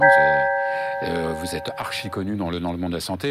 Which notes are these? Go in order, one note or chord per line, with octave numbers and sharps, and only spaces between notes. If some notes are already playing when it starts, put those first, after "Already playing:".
C#5 G5 A#5 G6 G#6 B6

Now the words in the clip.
Hein. Euh, vous êtes archi connu dans le, dans le monde de la santé.